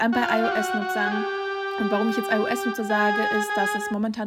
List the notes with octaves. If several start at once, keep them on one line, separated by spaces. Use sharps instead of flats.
F#4
F4
G4
F#4
F#4
G#4
G4
G#4
G#4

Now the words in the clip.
allem bei iOS-Nutzern. Und warum ich jetzt iOS-Nutzer sage, ist, dass es momentan